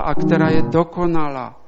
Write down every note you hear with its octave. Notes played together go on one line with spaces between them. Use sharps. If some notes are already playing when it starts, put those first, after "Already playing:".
D#3 F#3
A#2 C#3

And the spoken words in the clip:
a která je dokonalá.